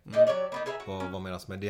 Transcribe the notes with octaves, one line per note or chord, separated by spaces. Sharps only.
G#3 D#4 D5
F#3 G4 C#5 D5
A#3 B3 D#4
G#4 B4 E5 A#5
F#4
C#4